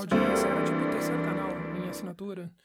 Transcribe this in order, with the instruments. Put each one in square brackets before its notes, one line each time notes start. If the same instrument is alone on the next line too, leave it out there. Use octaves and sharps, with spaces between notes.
[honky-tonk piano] D2 [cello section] E3 D4 [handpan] G3 A#3 C4